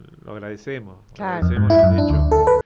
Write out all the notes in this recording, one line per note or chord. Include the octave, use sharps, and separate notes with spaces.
F2
G#2
E4
F#2
D4
D2
A4
B4